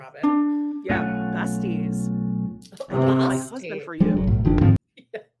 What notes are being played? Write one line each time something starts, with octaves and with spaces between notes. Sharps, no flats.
D4
B1 A3 C#4 F4 F#5
C3
F3 G3 G#3 D4
F#1 G2 F#3
B1 A2
F#1 D#3 F3 D4
G#2 D3 F3 C4